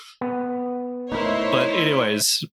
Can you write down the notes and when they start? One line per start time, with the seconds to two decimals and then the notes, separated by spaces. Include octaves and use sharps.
0.21 B3
1.12 A3 D#4 E4 A#4 C5 C#5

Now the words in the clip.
but anyways,